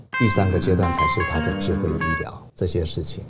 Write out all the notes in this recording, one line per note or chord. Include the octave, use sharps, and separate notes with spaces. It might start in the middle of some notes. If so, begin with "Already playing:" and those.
C5
B1
B1
F2
C4
C6
C#5
A#3
G2
G2
E2
C#5